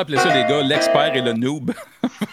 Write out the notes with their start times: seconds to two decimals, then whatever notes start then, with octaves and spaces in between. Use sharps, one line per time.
0.15 B3 C4 F#4 A#4
0.29 G#2 B3 D#5 F5
0.73 A#3 C4 E4 D#5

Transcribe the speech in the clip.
appeler ça les gars l'expert et le noob.